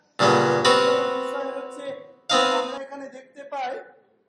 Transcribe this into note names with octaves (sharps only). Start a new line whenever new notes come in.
G2 A#2 C#3 F#3 B3
B3 C4 F#4 A#4 B4
B3 C4 D#4 F5